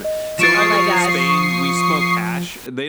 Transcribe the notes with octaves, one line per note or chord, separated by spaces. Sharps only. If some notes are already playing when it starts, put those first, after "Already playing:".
D#5
F3 F4 C#6 D#6 A6 C7 D7 E7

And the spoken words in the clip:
there. So when Oh I lived in. Spain, we smoke hash. They